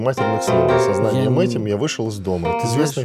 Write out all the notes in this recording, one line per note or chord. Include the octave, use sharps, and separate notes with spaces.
C4 F4 A#4
B2 A3 C4
C4 G4 A#4 C#5
A#3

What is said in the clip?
матерных слова. Сознанием Я этим я вышел из дома. Это Ты известная